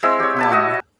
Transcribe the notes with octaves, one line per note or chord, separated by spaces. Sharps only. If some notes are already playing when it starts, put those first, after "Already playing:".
G#3 C4 E4
G4 C#5
G4 B4 A5
E4 F#4 D#5